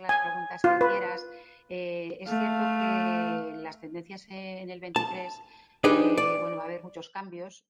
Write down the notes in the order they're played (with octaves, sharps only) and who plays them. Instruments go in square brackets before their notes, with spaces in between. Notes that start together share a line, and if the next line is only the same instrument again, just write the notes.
[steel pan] G#5
F4
B4
[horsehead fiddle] A3 F5
[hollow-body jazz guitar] A5
D4 D#4 G4 G#4 B4
D5